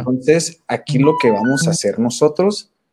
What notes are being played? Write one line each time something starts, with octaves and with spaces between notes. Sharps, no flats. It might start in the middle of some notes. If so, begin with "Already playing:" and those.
D3
B5
A5
F#6
E3